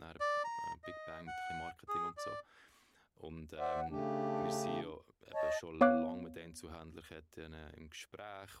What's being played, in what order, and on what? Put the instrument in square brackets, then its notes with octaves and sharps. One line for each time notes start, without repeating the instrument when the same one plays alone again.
[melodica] D5
A#5
D#5
F#5
G#4
D5
[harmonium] C5 D5 E5 [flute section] F#5
[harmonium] C#3 A3 G4 [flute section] D4
[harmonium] C#5 [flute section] D#5 A5
[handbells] B3 C#5 F5 D6 F#6